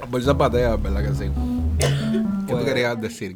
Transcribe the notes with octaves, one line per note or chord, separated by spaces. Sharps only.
E2
D2
D1
C2
C#3
C#2
B3
D#2
C#3
A3
G3
D#3